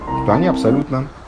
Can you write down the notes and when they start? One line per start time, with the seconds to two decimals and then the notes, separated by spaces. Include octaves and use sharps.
0.01 C6
0.07 C2 A#5
0.30 A5
0.37 C3
0.62 G3 F5